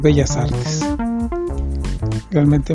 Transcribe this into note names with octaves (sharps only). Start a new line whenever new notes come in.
D#2
D3
B2
D#3
D4
A#3
F4
C#2
F#1
A2